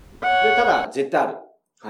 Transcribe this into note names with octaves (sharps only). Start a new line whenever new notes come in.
C#5 F#5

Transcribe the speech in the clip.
で、ただ、絶対あるど。